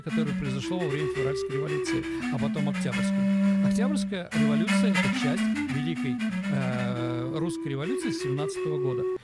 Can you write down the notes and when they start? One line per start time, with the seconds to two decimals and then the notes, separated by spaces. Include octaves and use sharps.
0.10 A3
0.26 F#3
0.44 G3
0.62 E4
0.80 F#4
0.89 G4
0.97 F#4
1.14 G4
1.50 G4
1.67 F#4
1.86 E4
2.03 E4
2.21 B3
2.38 A3
2.56 G3
2.74 F#3
2.91 G3
4.32 A3
4.67 G3
4.95 F#3
5.03 G3
5.14 C4
5.19 B3
5.37 A3
5.55 D4
5.68 C4
5.73 B3
5.96 B3
6.19 A3
6.31 F#3
6.43 G3
6.61 F#3
6.72 A3
6.78 G3
6.95 E4
7.83 F#4
8.01 E4
8.19 F#4
8.37 G4
8.54 F#4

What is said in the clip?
которая произошла во время февральской революции, а потом октябрьской. Октябрьская революция– это часть великой э, русской революции 17 года.